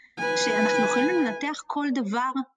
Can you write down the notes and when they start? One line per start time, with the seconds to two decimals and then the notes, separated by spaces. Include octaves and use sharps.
0.19 B4 G#5